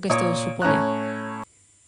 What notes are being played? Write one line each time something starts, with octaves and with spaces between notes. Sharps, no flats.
A#2 C#5 D#6
A2 C#4 A#5 F#6